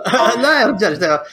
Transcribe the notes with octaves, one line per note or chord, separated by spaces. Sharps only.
F4 E5 F5 A#5 C6 D6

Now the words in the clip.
لا يا رجال.